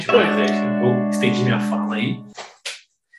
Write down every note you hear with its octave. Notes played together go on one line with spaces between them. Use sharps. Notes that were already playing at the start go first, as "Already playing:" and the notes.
G#3 D4 F#4 C#5 E5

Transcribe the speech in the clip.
falei demais, é, eu estendi minha fala aí.